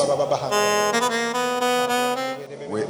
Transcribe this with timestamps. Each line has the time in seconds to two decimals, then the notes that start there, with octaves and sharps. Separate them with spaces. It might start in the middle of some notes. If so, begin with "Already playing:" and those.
0.51 G#3
0.93 A#3
1.00 B3
1.09 A#3
1.34 B3
1.61 B3
1.88 B3
2.16 C4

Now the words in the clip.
you. We